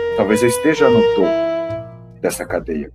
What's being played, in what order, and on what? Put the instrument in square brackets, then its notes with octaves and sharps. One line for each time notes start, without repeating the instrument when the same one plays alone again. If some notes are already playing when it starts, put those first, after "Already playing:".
Already playing: [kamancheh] A#4
B4
A#4
E4